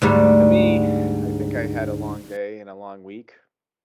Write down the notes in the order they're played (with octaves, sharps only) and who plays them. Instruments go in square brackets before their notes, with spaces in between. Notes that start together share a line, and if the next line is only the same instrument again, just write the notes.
[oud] D2 G#2 G3